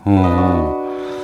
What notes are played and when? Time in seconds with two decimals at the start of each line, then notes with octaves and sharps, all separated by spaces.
0.17 B4
0.24 D#5
0.31 D4
0.38 F#4